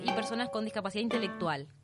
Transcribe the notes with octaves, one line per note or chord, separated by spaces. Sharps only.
C#5 G5
A3 D5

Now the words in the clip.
Y personas con discapacidad intelectual.